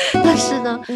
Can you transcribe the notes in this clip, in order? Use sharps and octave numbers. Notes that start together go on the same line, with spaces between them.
F#4
E4
B3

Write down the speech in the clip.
但是呢，